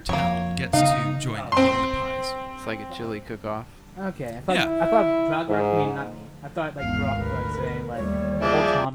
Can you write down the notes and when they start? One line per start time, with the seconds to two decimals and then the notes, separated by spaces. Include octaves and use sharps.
0.09 F2 A#3 C#5
0.73 C#3 B3 D#4 F5
1.52 C4 C6
4.60 E4
5.48 G#2
6.79 G#1 E2 F5
7.17 D2 A#4 B4
7.95 D#2 G3 A3 C#5
8.42 F3 G#3 E4 D5 D6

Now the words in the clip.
town gets to join Oh, in okay. eating the pies. It's like a chili cook-off. Okay, I thought Yeah. I thought Balgrax. I mean, not me. I thought like Grok was like saying like the whole town